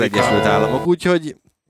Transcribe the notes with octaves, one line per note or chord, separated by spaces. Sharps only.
D2 A2 B4 F5 B5 C6 F#6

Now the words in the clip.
Egyesült Államok, úgyhogy